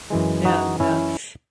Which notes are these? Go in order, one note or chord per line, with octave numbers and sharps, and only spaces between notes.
F#2 E3 G#3
D#4 F#4
C#4 E4